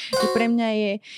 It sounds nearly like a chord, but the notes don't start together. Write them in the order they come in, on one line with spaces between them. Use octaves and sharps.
C5 F#5 F#4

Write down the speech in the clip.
Že pre mňa je,